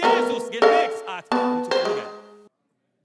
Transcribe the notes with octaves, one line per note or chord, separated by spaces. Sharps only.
A3 B3 A#4
A4 D#5 F5
B3 A5
C5
G#3